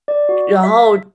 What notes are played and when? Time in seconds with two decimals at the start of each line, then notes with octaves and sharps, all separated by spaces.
0.08 D5
0.29 F#4
0.63 E5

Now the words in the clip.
然后